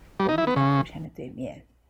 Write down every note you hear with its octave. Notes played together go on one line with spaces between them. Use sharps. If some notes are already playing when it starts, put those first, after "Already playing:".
G3
D#4
E4
B3
C#3